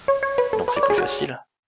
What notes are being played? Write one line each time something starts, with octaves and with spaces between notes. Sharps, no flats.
C#5
C#5
B4
A4
B4
D5
C#5
G#4
F#4